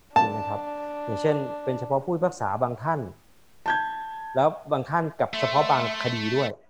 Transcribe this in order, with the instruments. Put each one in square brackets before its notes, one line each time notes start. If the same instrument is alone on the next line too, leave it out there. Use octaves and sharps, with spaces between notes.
[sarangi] D4 [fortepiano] A5
[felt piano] A5 G6 G#6
[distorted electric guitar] A3 [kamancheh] E5 C6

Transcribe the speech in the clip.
จริงไหมครับอย่างเช่น เป็นเฉพาะผู้พิพากษาบางท่านแล้วบางท่านกับเฉพาะบางคดีด้วย